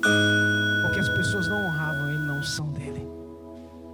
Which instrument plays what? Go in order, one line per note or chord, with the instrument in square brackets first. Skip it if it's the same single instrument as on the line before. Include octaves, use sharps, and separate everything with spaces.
[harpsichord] G#2 D6 D#6 [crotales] F#6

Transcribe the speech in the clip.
Porque as pessoas não honravam ele na unção dele.